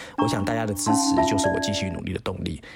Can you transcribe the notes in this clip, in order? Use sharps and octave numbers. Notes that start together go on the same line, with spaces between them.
D4 A#5 C#6
C#4 D#4 F5 A5 C6
F4 E5 A5
D5